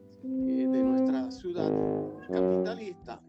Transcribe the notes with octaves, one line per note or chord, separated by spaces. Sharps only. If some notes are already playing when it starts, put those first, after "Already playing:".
C4
G#1
F#2